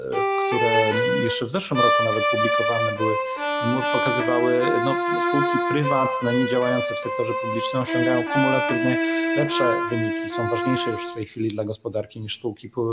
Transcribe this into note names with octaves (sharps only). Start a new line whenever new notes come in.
G4
A4
B4
D5
D5
C5
D4
D4
E4
F4
C5
B4
D5
C5
E4
D4
E4
F4
E4
F4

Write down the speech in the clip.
które jeszcze w zeszłym roku nawet publikowane były i pokazywały, no, spółki prywatne, nie działające w sektorze publicznym osiągają kumulatywnie lepsze wyniki, są ważniejsze już w tej chwili dla gospodarki niż spółki